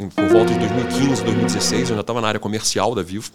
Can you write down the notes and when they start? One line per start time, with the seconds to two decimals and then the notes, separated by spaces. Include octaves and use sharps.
0.18 D#4
0.30 F2 F3 B3 F4 F#4 A#4